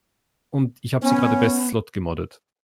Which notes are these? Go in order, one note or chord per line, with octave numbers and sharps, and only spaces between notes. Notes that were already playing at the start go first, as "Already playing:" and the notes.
B3 C#4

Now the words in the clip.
Und ich habe sie gerade Best Slot gemoddet,